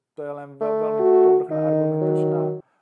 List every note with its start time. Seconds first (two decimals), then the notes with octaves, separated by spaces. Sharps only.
0.61 A3
1.00 F#4
1.51 D#3 D#4
2.01 F#3